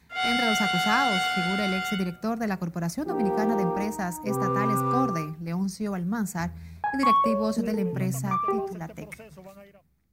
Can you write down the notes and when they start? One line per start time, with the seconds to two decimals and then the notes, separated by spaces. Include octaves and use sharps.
0.13 F5 F#5
3.07 F3 A#3 D#4 G4
4.26 C3 G4 B4
6.39 E2
6.84 G#5
7.03 C#6
7.24 C#5
7.57 A#3
7.74 A4
7.93 C3
8.31 D6
8.48 G4